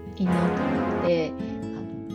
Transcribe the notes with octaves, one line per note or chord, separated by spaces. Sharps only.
F#2 C#3 F3 G#3 B3
C4